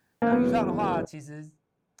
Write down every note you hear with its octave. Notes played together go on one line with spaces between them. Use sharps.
A#3
G#1 F#2 C#3 E3 B3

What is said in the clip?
那预创的话，其实